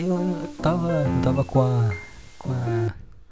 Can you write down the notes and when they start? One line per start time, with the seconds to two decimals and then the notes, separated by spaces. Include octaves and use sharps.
0.16 D4
0.59 B1
0.89 C5
1.05 F2
1.36 E7
1.55 G#4
1.91 C7
2.45 F#2
2.67 F4